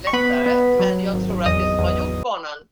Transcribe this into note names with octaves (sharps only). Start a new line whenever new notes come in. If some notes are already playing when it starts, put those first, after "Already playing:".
C#6
B3 B4 B5
B3
F#3
G#1
E2 D#5 D#6
E2